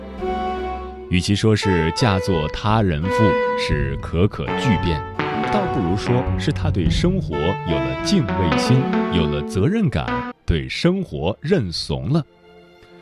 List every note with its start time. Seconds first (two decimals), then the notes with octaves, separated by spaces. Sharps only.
0.19 A3 F#4
1.63 A4
1.98 B4
2.34 D4
2.70 D4
3.05 B3 B4
3.29 A3
3.53 A2
3.71 A2
3.77 F#2
4.00 E2
4.24 E2
4.47 F#2 A4
4.75 F#2
4.84 A2
5.19 D3 F#4
5.34 A2
5.43 B2
5.67 F#2
5.91 F#2
5.98 E2
6.06 F#2
6.27 F#2
6.62 F#2
6.86 E3
6.98 D3
7.33 A4
7.69 E4
7.99 F#3
8.04 E3
8.28 F#3
8.52 B3
8.66 A3
8.76 F#3 F#4
8.93 A3
10.08 B3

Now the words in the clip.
与其说是嫁作他人妇，是可可巨变，倒不如说是他对生活有了敬畏心，有了责任感，对生活认怂了。